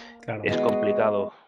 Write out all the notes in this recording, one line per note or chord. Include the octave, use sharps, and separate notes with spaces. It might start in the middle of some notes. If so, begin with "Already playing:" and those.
Already playing: A#3
G#3 B3 F#4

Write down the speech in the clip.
es complicado